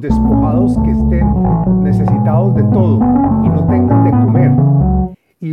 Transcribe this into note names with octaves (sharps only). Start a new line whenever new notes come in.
B1 A3
B3
A2 C#4
A3
A1 B3
C#2 A3
C#2
A1 G#3
F#3
A1
E3
A1 F#3
A2
B2 G#3
B2
G#2 G#3
B3
G#2 A3
F#1 B3
C#4
F#1
A3
F#2 E3
F#2 B3
A2 C#4
A2 B3
A3
C#3 B3
C#3 E3
C#2 F#3